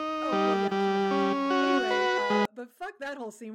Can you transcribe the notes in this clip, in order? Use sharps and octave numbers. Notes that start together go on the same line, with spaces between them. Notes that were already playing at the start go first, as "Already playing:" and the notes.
Already playing: D#4
G3
G3
C#4
F#4
B4
G#3